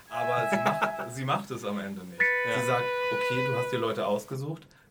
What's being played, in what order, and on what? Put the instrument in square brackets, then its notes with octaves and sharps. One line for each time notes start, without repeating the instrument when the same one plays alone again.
[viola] E5 G#5
[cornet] B4 [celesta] A6 B6 C#7